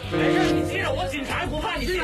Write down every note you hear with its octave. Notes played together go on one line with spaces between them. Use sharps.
D#3 F3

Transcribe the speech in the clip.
没事，你记着，我警察不怕你记着。